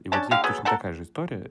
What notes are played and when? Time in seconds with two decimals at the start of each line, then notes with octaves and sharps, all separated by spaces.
0.12 C#4 D4 A5
0.31 D3 G4 F5
0.43 F#3 B3 G#4 A4
0.65 A4 A#4 F#5 A5